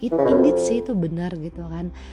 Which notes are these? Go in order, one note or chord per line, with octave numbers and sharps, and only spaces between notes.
E3
C#3
B2
F#2
F2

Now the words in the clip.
It, indeed sih itu benar gitu kan.